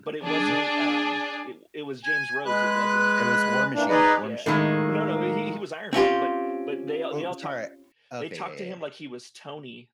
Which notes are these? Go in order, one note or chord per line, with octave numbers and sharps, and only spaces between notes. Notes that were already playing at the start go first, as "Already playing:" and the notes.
D4 G#4
G#5
G#3 B4 F#6
E3 A#3 D4
D#4 G#4 B4 D5 D#5
A2 D#3 G#3 A#3
C4 C#4 F4 G4